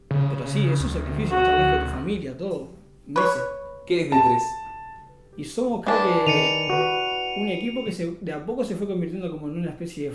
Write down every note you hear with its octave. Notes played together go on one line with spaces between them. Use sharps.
C#3
D2
F#4
B4 C#5
A5
E3 D4
D#3 C#7 D#7 F7
F#4 B4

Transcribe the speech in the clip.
Pero sí, es un sacrificio, estar lejos de tu familia, todo, meses. ¿Qué es de tres? Y somos, creo que, un equipo que se, de a poco se fue convirtiendo como en una especie de